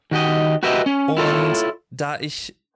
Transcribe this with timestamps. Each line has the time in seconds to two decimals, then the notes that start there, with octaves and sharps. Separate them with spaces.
0.11 D#3 F#4 G4 D#5
0.63 F#4 G4 A#4 B4 D#5 E5
0.86 C#4
1.17 E4 F4 A4 A#4 C#5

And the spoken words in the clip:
Und da ich